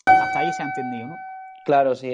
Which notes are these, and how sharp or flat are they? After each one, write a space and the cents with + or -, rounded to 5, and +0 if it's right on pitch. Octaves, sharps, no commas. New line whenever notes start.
F#5 +40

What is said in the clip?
Hasta ahí se ha entendido, ¿no? Claro, sí.